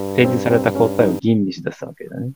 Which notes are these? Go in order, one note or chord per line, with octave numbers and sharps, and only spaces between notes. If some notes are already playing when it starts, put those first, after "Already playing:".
Already playing: G2
C4
C4
C#4
D#4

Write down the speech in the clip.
提示された答えを吟味し出すわけだね。